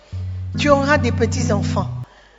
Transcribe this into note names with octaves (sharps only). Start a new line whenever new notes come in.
F#2
D#3 G#3 B3
F#2
D#3 G#3 B3
B2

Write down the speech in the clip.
Tu auras des petits-enfants.